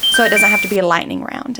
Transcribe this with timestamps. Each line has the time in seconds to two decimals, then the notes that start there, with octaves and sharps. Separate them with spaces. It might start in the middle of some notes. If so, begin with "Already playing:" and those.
0.03 G7
0.14 G6
0.25 A#6
0.36 D7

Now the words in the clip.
so it doesn't have to be a lightning round.